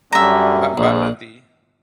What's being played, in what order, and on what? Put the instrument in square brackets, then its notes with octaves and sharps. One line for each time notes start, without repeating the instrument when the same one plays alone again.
[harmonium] F#2 G3 C#4 [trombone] D3 [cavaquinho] E5 A#5
[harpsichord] A#1 [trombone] F2 [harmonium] G#4